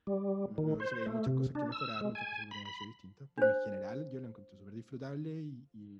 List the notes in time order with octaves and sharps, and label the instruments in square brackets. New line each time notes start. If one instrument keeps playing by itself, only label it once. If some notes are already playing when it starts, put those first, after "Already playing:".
[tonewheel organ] G3
D#3
C5
A3
C3
D4
E6
G#3
G#5
B5
B5
[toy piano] D4 C5